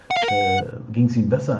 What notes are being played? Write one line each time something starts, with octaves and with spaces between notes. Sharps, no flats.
F#5
F5
A#4
F#5